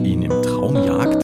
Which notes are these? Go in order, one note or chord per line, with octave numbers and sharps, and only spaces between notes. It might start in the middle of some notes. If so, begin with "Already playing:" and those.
Already playing: A#2 F#3 B3 D#4
B3 B4
C#4 C#5
D#4 D#5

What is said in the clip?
ihn im Traum jagt,